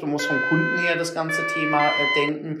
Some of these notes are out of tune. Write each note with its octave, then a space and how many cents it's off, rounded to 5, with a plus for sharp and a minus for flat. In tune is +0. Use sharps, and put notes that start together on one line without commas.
C5 -45
D5 -25
C6 -40